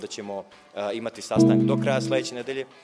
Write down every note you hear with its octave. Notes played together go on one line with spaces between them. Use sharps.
C3 G#3 A#3 E4